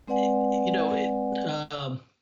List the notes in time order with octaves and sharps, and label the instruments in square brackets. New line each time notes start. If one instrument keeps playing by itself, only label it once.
[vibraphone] G#3 C4 B4 D5 F#5 G#5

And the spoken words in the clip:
you know, it, um,